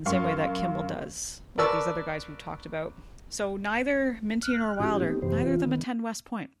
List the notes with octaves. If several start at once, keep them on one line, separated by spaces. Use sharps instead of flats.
F#2 F5 C6 C#6
A#4 B4 D5 A5 C#6 E6
F6 F#6
A2 F3 C#4 E4 F#4 G4
A3 B3 C4 D#4 G4
F#2 C3 E3 B3 G4 C5
E3 F4
D#3 A#3 B3